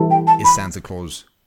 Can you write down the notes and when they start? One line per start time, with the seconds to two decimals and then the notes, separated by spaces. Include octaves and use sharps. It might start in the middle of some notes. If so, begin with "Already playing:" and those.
Already playing: E3 G3 E4 A4
0.11 G5
0.27 A5
0.44 B5